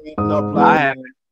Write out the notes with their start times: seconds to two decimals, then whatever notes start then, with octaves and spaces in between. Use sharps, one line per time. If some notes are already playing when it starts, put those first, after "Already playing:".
0.18 G#2 D#6
0.54 E3 G#3 B3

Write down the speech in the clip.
standing up black I men.